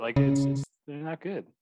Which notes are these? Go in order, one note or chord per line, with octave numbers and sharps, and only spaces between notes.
C#3